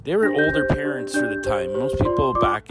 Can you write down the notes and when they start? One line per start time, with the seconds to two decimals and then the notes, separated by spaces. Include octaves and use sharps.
0.23 D4 G4 C5 A#6
0.39 G6
0.53 D4 G4 C5
0.83 D4 G4 D5
1.14 D4 G4 D5 G6
1.44 G4 C5
1.75 G4 C5
2.04 F4 D5 C6
2.35 F4 D5 D6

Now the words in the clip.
they were older parents for the time. Most people back